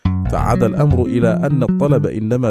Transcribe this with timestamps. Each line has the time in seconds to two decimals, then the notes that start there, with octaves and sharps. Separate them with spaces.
0.05 F#2
0.25 A#1
0.38 D#1
0.55 F#3
0.77 D3
0.90 F2
1.06 C4
1.22 F3
1.50 D#3
1.69 F#3
1.90 D3